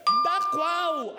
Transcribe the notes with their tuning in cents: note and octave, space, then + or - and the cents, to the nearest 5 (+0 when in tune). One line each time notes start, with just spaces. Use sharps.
D6 +25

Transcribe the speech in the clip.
da qual